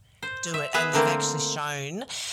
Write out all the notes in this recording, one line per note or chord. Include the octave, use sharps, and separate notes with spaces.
C5
E5
B3 G#4 B4 E5
D3 A3 A#3 C4